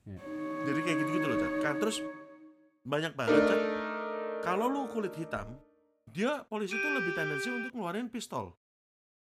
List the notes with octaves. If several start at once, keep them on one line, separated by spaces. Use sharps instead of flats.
D#4 C#5
A3 D4 D#4 A#4
G4 G6 D7 D#7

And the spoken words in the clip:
Ya. jadi kayak gitu-gitu loh cat. Kan terus banyak banget cat. Kalau lu kulit hitam dia polisi tuh lebih tendensi untuk ngeluarin pistol.